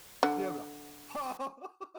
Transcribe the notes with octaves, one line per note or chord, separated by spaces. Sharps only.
D3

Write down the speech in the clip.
ပြဗလားဟာ